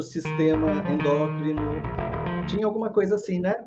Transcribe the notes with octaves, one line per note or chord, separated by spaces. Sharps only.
D#3
G#1
G3
F3
D#3
G#1
D2
A#1
F1
D#1
F3
D2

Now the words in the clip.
o sistema endócrino. Tinha alguma coisa assim, né?